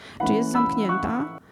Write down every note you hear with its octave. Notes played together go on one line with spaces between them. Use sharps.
E3 A3 C#4 F#5 B5
B5 E6
C#6 F#6